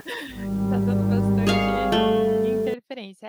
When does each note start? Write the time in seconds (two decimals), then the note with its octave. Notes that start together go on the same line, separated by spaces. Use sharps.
0.30 G#1 G3
1.47 G#4 C#5 F5
1.92 A3